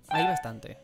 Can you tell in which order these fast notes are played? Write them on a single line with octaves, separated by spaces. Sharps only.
G5 A5 F#5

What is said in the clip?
Hay bastante.